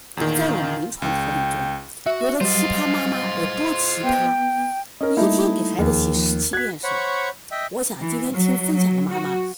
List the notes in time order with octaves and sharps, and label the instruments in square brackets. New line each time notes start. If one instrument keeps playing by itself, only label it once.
[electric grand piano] E2 A#2 D#3 [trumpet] F4
[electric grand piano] C#2 [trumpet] G5
[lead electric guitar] F#4 [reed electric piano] E5
[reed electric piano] F#3 G3 [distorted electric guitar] F4 [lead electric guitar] C5 D#5
[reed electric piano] B3 [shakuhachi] G5
[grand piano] C#4 A#4 [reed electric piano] D#5
[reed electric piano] G3 A#3 [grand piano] A3 D#4 E4
[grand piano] D#2 [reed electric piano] F3 G#4
[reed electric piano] F3
[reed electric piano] F#4 F#6 [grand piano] G#6 B6
[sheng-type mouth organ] C5 C#5 F#5 B5 C#6
D#5 E5 G5
[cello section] E3
F#3
F#3
F#4